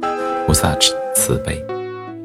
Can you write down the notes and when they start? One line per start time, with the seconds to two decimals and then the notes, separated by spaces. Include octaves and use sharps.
0.03 G#4 D#5 G5 E6
0.17 C5
1.69 F#4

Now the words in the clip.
菩萨慈慈悲。